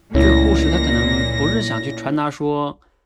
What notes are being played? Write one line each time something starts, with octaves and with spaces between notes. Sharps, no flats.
C#2 A#2 A3 C#4 E4 A#6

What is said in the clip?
这个故事他可能不是想去传达说